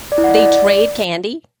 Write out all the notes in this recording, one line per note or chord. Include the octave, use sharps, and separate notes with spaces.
D5
E4
F#5
D#5
D5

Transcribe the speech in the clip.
They trade candy.